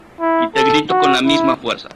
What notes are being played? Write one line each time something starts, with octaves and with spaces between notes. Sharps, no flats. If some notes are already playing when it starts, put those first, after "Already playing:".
E4
A4
F#4
E4